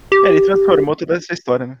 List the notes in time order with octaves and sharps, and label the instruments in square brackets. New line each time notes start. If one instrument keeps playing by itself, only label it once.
[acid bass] G4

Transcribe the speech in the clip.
É, ele transformou toda essa história, né?